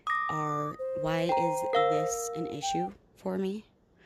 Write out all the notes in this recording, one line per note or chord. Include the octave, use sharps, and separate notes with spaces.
D6 D#6 A#6
C5
G5 A#5
A#4 F5 E6
G5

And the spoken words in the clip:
are why is this an issue for me